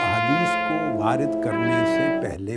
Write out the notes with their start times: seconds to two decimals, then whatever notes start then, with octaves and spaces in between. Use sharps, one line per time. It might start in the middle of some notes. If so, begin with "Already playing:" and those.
Already playing: F4
0.20 A2 F3 G#3
0.85 E4
1.50 F#2 D3 G3 E4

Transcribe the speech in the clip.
احادیث کو وارد کرنے سے پہلے